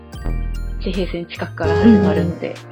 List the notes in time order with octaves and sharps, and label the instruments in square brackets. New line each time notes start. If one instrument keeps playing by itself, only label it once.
[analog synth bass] E1
[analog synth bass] F#2 [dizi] G#4